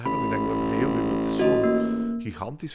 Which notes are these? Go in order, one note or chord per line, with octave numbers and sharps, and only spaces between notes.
A1 B5
F#4 D#5
A#3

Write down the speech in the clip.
hebben. Ik denk dat er veel, het is zo'n gigantisch